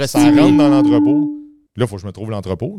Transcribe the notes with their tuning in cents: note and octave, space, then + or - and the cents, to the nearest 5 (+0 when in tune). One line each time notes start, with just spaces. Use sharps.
D4 +15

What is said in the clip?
Ça, ça rentre dans l'entrepôt. Là, il faut que je me trouve l'entrepôt.